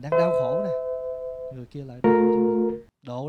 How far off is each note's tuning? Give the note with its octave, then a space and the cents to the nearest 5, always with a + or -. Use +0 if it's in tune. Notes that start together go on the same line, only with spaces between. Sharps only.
C5 -45 E5 -20
A3 +0 F4 +40 A#4 +0